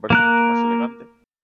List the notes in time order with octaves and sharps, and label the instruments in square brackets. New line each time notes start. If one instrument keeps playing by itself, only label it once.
[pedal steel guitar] A#3 A#4 F#6